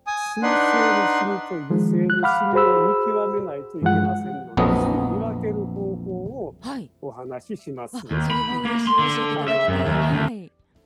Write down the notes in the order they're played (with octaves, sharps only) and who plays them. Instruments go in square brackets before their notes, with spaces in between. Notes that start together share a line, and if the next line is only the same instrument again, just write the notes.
[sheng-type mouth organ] G#5 D#6
D4 D#4 B4 F#5 C6
[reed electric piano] D#3 F3 G#3
F#6
F5 F#5 B5 D6 F6
F#4 G#4 C5 B5 E6
G2 E3 F3 G#3 F4 F#5
[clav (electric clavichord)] A#1 F2 F3 F#3 B3 D#5
[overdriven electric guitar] D#2
B5
A#3
C6
D3
E5
F#2
D#2
D2